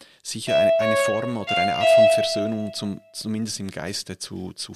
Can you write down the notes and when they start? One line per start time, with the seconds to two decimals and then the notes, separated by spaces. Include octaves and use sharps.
0.48 E5
0.80 C#5
1.48 F5
1.81 E5